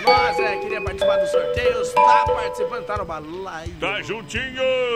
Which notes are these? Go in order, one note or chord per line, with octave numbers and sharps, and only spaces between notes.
B4 G#5
G4
G4
D5
B4
B4
D5 A5 B5
B4
B4